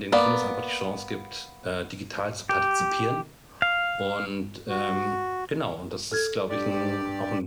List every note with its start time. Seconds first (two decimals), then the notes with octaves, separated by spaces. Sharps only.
0.12 A#3 B3 D5
2.49 G4
3.62 F5
4.69 F#4
6.12 A4 F6 G#6
6.49 G2 G4 D5